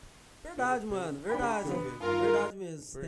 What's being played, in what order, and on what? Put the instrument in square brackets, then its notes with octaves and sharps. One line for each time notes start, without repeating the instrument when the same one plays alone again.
[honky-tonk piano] D4 G5 B5
D3 B3
[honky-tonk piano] G2 D#3 [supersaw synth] F4 A#4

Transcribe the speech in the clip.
Verdade, pelo- mano, pelo verdade. que eu vejo. Verdade mesmo, você Porque.